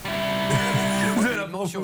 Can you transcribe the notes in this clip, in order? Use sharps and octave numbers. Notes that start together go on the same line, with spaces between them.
G3 E4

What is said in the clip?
de la mention.